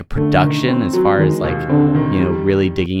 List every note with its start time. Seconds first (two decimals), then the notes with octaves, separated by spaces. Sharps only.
0.17 D3 A3
0.43 D#3
0.68 C4
0.93 F#3
1.18 D#3 G#3
1.44 D#2
1.69 D3 C4
1.95 D#3
2.20 G3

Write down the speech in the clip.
a production, as far as like you know, really digging